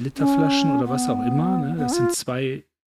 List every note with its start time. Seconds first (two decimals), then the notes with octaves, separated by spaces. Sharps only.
0.17 C#4
0.85 B3
1.77 B3
1.92 F4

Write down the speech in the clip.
Literflaschen oder was auch immer, ne? Das sind zwei,